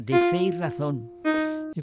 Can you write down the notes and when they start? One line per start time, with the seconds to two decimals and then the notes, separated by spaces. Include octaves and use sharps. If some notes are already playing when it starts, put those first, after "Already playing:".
0.12 F4
1.25 D#4